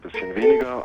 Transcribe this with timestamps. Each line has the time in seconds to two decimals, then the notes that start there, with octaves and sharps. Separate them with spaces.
0.14 A#4
0.42 A4